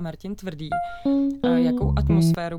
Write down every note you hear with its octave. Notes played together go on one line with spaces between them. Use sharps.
F5
C#4
B3
C#2
E3